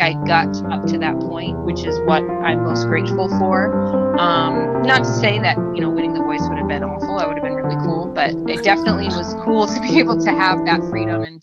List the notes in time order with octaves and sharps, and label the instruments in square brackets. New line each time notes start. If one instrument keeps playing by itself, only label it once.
[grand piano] D3
G2
G2
G2
E3
C3
E3
E2
F3
A#4
F3
F4
A#2
A#2
G3
G3
G2
C4
G2
C4
D4
C3
A#3
C3
A#2
A#2
A3
F3
E3
D4
D4
E2
G3
D5
D4
D5
C4
D3
F3
C4
E3
A#3
E4
F2
A3
A3
D4
A3
E3
E3
D4
E3
F3
A2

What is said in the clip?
I got up to that point, which is what I'm most grateful for. Um, not to say that you know winning the voice would have been awful. That would have been really cool, but it definitely was cool to be able to have that freedom and